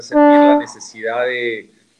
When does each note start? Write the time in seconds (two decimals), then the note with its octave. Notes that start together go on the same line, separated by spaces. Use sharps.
0.15 D4